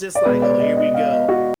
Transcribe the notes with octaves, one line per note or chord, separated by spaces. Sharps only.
D5
B2 G#3 B4
D5
D#5
D#5
F5
D#5
F#4